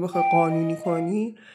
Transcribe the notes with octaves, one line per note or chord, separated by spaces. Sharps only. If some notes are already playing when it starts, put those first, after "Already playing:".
G5
D#5
F5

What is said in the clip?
بخوای قانونی کنی